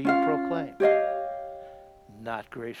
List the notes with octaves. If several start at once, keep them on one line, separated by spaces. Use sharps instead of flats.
C#4 F4 F5
G4 C#5 D#5 F5